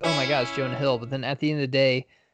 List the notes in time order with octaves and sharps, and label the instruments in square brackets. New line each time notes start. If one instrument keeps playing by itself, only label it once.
[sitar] C#4 E4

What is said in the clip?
"Oh my God, it's Jonah Hill." But then at the end of the day,